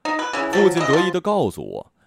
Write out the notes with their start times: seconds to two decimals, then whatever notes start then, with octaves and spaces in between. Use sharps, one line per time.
0.05 D#4
0.19 B4
0.33 C#3 E3
0.53 F3 F#3
0.77 E3 D#5
0.90 F3 C6